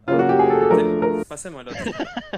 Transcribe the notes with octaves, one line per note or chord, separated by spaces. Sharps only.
C#3 F#3 A#3 F4
F#4
G4
G#4
A4
A4
F3 A3 D4 A#4
A#4